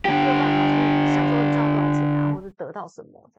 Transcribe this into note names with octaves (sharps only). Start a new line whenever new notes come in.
D3 G4